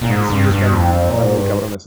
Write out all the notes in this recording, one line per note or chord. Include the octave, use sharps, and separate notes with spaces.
A#2
G#2
G2
G2
F2
A#2
G#2
G2